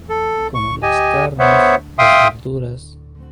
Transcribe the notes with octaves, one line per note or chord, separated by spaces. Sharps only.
A4
C#6
G4 D#5 G#5
B3 C5 C#5 E5 F#5
E5 F5 G5 C6 D#6